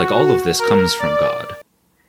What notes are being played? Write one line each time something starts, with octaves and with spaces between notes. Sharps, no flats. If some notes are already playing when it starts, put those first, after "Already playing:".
Already playing: F#4
A#4
D5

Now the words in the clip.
Like all of this comes from God.